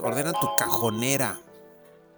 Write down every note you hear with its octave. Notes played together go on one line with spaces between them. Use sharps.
G4 C#5 E5 F#5
G#5 C6 G7
F4
G7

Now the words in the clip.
ordena tu cajonera.